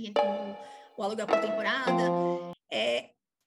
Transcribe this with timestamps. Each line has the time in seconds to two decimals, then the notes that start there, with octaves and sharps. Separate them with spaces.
0.16 D5 G#5
1.28 E3 G4 E5
1.87 F3 C4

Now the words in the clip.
o, o aluguel por temporada, é,